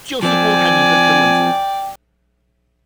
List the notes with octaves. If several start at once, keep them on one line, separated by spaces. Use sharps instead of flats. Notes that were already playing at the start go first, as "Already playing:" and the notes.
F3 C4 D5 G5 G#5